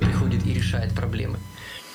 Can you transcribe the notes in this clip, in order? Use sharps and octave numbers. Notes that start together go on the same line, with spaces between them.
A#1 F#2 A2 D#3